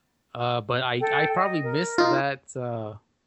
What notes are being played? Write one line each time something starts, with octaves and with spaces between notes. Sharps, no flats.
A4 G5
D#5
A#4
D#4 F4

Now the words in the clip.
uh, but I, I probably missed that uh,